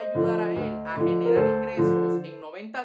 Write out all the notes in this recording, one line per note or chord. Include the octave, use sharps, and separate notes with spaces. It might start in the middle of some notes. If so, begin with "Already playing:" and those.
Already playing: C5 D#5
D3 F3
D2
D3 F3
A#4
D2 A4 C5
D3 F3